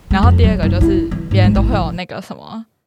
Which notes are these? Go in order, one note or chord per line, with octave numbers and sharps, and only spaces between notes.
G#3
F2
F#3
F#1
E4
E3
G#2
G#3
A1
E3